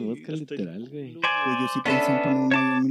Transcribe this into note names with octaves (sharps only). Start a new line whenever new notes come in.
C5 D5 G#5
B3 C#4 D4 A4 B4 E5
C#5 A5 D6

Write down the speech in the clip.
güey? Hasta el literal, güey? culo, Güey, yo sí pensé en poner una ahí en mi